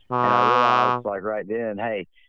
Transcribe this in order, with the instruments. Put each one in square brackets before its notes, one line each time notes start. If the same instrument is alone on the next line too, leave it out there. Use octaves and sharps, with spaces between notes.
[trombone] B2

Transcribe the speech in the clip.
and I realized like right then, hey,